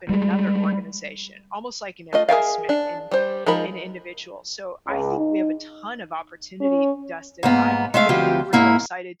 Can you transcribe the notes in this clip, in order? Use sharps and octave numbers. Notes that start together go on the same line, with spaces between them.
G3 G#3
A3 F4 D#5
G#4 A#4 E5 F5
D4
G3 C5
F3 G#3 D#4 A#4 B5
C#2
D#4
C#4
G#2 A#3 B3
G#3 A3 E5 F5
D2 F3 C4 G4 B4
G#2 A#3 E4